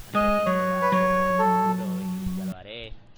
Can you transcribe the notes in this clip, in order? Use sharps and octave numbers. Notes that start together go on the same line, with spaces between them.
G#3 D#5
F#3 C#5
B4
F#3 C#5
A4